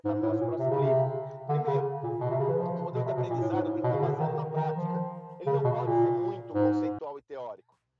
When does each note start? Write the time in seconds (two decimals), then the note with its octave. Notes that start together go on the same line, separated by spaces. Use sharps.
0.05 G#2
0.23 A2
0.41 A#2
0.58 C3
0.70 C#3
0.82 C3
1.49 D3
1.67 C#3
2.03 A#2
2.21 B2
2.30 C3
2.39 C#3
2.48 E3
2.57 F3
2.93 B2
3.06 C3
3.17 B2
3.30 A#2
3.41 A2
3.53 G#2
3.65 A2
3.84 B2
3.93 C#3
4.01 D3
4.20 D#3
4.38 D#3
4.56 D#3
4.74 F3
5.46 C#3
5.64 B2
5.83 A#2
6.54 G#2